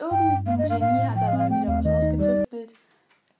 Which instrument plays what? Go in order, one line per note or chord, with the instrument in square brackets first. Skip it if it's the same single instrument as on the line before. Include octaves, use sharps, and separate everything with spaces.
[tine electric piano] G2 [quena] G5
[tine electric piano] G2
[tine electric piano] A3 [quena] F5
[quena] D#5
[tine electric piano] D4
[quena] F5
[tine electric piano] A2 [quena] F5
[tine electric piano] A2
[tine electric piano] F3 [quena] G5
[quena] F5
[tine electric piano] C4
[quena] F5
[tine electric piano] A3 [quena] G5
[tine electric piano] D#2 [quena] F5
[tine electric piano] D#3 [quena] D#5
[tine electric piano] D#4
[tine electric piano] G3 [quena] D5